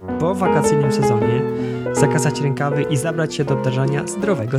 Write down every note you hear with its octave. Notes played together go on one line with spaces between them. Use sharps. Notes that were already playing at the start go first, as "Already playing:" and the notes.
Already playing: F#2
B3
G#3 G#4 A#4
A4
G#3 A4
G#4
B2 A4
B2
B4
B2 G#4 A#4
B2
B3 A4 B4
F3
G#3 A#4 C5
F3
C#4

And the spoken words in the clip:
po wakacyjnym sezonie zakasać rękawy i zabrać się do wdrażania zdrowego